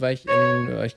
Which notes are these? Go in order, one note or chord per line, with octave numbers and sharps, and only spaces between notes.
C#5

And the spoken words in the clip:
weil ich in, äh, ich